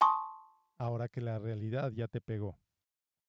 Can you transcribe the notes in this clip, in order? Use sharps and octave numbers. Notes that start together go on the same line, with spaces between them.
G#5 A5 C6 C#6 D#6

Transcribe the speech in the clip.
ahora que la realidad ya te pegó,